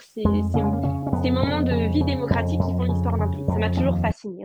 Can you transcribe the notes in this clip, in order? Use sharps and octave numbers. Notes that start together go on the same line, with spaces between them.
F2 G#3
C#3 A#3
G#3
A#3
C#3 C#4
C#4
F2 B3
F2
C#3
C#3
F2
F2
C#3
C#3
F2
D#2 F3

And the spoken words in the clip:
ces, moments de vie démocratique qui font l'histoire d'un pays. Ça m'a toujours fasciné.